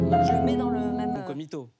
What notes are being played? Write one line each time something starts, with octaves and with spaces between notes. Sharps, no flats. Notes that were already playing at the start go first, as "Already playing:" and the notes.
Already playing: F2 C3 E3 G#3 C4 E5
F5
F#5
G#3 B3